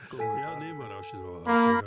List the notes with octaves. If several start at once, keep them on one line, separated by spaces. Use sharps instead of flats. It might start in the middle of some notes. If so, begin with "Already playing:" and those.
A4 G#5 B6
A#3 B5